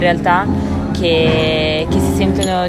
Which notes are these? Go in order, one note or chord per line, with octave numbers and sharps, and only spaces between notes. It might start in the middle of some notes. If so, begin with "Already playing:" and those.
Already playing: D#2 C#3 G#3
F2 C#3 G#3
A#2 F3 C4
F2 C#3 G3 C#4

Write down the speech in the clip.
realtà che, che si sentono